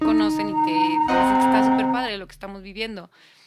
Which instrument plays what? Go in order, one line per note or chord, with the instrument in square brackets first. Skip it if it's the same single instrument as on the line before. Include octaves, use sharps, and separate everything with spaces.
[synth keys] D#4 [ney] A#5
[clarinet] C4 [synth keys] C5 D#5 F#5